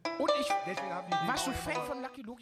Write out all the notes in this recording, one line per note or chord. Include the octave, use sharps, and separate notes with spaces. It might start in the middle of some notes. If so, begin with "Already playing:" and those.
E4
D5
G4
C#3
G4
F#4
B3